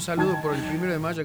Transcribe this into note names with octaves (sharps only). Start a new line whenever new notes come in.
D#3 A5 G#6